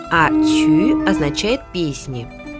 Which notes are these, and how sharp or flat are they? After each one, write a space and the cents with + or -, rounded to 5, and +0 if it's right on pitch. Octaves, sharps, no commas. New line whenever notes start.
D#4 -10